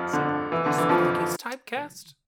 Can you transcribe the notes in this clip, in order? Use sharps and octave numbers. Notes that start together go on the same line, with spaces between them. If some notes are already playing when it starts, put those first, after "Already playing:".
Already playing: F2 F3
D3
E3
D3
E3
F2 F3